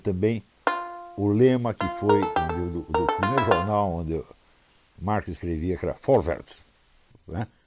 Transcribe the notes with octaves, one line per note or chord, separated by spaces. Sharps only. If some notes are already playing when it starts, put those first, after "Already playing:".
F4
F4
A#4
A4
G4
A4
A#4
A4
F4
E4
F4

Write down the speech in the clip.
também, o lema que foi onde do, do primeiro jornal onde Marx escrevia, que era Vorwärts, né?